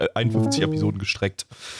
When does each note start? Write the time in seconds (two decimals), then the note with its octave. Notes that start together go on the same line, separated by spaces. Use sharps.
0.24 A2
0.35 A2
0.46 C#4
0.57 D#3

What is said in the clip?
51 Episoden gestreckt